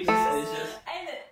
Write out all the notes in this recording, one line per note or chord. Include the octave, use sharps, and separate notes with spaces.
A3 A4